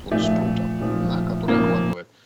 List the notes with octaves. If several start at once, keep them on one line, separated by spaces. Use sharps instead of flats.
A#2 F3 A3
A#2 F3
A#2 F3 A#3